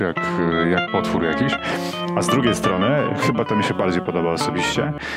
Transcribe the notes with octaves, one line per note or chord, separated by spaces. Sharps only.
F3 E5
F3 E5
F5
A3 E5
C#4 F5
F5
F3 E5
F3 D#5
A3 D5
D#5
C#4 D5
D5
D3 C#5
C5
D3
B4
F#3
B3
D3 A4
A4
A#4
D3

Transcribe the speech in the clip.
jak, jak potwór jakiś. A z drugiej strony, chyba to mi się bardziej podoba osobiście,